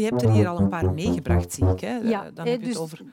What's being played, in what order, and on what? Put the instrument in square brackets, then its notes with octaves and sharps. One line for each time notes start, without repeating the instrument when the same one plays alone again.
[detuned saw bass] B2
A2
G#2
G2
F#2
F2
F2
F#2